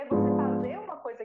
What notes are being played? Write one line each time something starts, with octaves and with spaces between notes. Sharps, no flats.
G#2 F3 G#3 B3 D4